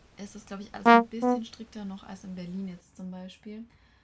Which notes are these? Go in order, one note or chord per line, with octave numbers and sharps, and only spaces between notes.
A#3
B3